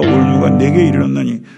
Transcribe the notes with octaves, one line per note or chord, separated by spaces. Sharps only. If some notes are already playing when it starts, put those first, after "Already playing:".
G2 D3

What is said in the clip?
올무가 내게 이르렀나니